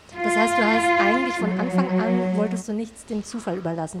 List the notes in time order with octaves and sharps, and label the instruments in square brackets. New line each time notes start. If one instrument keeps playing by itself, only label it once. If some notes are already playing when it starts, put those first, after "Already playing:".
[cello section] F4
F#3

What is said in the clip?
Das heißt, du hast eigentlich von Anfang an wolltest du nichts dem Zufall überlassen.